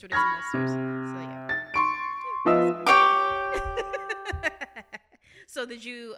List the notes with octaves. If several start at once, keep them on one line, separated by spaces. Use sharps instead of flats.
B5 C#6 F6 G#6 A#6
C3
A6
C6 C#6 D7
F3 B3 F4 D#5 E5 E6
G4 C#5 F5 D6